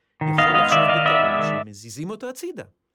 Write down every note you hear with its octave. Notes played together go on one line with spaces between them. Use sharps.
D#3
B3 D#5 F5
G#3 D#5 F5
D#3 D5 E5
D#3 D#5 F5
B3 D5 E5
G#3
D#3